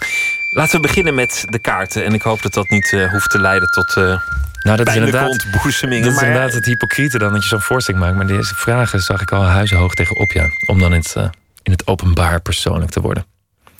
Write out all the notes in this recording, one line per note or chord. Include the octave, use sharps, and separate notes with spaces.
C7
D7
D7
C7
A#6
G#6
G6
F6
G6
G#6
F6
D#6
F6
A#6
C7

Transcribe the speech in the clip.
Laten we beginnen met de kaarten. En ik hoop dat dat niet uh, hoeft te leiden tot uh, nou, dat is inderdaad, ontboezemingen. Dat is maar, inderdaad het hypocriete dan dat je zo'n voorstelling maakt. Maar deze vragen zag ik al huizenhoog tegenop, ja. Om dan in het, uh, in het openbaar persoonlijk te worden.